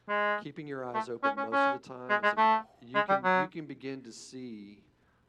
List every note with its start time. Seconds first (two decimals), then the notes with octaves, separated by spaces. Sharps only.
0.09 G#3
0.95 A3
1.23 C#4
1.37 C#4
1.52 C#4
2.10 G#3
2.23 G#3
2.37 A3
2.95 G#3
3.09 G3
3.24 F#3